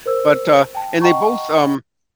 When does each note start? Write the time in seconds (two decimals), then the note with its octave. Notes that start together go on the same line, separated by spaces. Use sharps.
0.06 A#4 C5 E6
0.75 G5 A5
1.02 D#5 F#5 G5 A5 A#5 C#6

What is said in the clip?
but uh, and they both um,